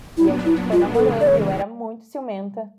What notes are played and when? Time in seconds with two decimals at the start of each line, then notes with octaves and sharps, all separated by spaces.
0.17 A#2 F#3 B3 D4 E4
0.45 E4
0.72 F4
0.95 A#4
0.99 C#3 E3 G#3 A4
1.21 D5
1.27 C#5